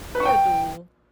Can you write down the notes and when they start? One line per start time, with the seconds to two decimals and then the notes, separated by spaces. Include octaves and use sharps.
0.15 B4
0.20 C#6
0.25 G5